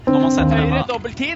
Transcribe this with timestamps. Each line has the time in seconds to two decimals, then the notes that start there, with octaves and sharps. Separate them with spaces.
0.07 D3 C4
0.39 D#2